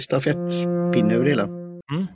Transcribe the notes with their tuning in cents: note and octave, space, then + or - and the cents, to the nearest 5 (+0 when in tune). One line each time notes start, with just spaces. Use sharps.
F3 +0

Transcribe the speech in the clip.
stafettpinne över det hela. Mm.